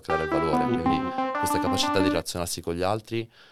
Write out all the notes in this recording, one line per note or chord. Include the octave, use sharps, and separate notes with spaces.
G4
E4
B3
C4
C4
D4
D4
C4
D4
D4